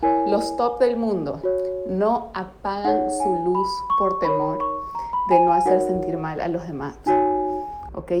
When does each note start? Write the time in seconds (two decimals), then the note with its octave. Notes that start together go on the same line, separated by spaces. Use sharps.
0.03 E4 A#4 C#5 G#5
1.43 F#4 C#5
2.84 D#4 G#4 C#5 F#5
3.20 G#5
3.55 B5
3.90 C#6
4.25 D#4 A#4 C#5 B5
4.60 C#6
4.95 A#5
5.13 B5
5.31 G#5
5.48 G#5
5.66 D#4 F#4 A#4 C#5 F#5
7.06 D#4 F#4 C#5 G#5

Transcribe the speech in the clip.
los top del mundo no apagan su luz por temor de no hacer sentir mal a los demás. ¿Ok?